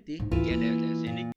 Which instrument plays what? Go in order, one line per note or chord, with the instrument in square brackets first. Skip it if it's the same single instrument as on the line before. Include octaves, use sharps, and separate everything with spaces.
[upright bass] G#2
[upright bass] D2 [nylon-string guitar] E3 F4
[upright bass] A#3
[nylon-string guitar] A#2